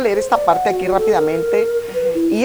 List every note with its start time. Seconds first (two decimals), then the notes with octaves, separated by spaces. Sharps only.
0.15 C5
0.34 D5
0.52 F#5
0.70 F#4
0.98 A4
1.16 A#4
1.94 B4
2.14 E4